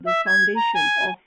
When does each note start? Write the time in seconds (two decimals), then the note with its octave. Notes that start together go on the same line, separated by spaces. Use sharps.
0.05 E5
0.26 G#6
0.56 A#5
0.74 G#5